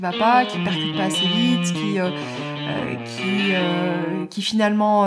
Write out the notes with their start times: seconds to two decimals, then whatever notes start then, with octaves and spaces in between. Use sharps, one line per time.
0.12 A#3
0.33 G#3
0.54 F3
0.69 F3
0.74 D#3
0.94 D#3
1.14 F3
1.75 D#3
2.06 D3
2.22 B2
2.36 D3
2.57 D3
2.78 B2
2.98 A#2
3.18 B2
3.38 D3
3.59 D#3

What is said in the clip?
va pas, qui percute pas assez vite, qui euh, euh qui euh, qui finalement